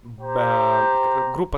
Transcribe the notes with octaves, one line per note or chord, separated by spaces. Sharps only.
G4 C5 A#5